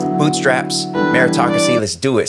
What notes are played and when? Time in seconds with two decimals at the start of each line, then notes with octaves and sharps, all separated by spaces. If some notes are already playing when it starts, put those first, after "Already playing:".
Already playing: D3 F#3 B3 E4
0.94 E3 G3 B3 D4 A4 B4
1.50 D5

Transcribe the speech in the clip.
bootstraps, meritocracy. Let's do it.